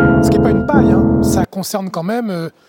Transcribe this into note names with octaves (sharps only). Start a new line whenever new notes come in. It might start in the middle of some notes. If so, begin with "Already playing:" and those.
Already playing: E1 D2 C#3 E3 A3 F6
E1 D2 C#3 E3 A3